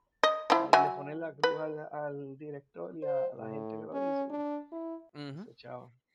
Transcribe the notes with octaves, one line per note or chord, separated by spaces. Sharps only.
D#5
F3 E4
F#3 E5 G#5
B4
C5
A2
C#4
D4
E4